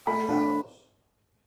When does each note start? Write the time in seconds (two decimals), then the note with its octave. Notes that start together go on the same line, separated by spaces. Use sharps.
0.07 A3 B5
0.28 D4